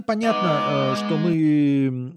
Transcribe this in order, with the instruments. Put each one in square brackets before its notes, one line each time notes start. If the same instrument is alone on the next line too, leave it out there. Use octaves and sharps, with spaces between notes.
[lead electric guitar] G#3 D#5 [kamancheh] B3 D#4 [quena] D6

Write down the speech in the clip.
понятно, э, что мы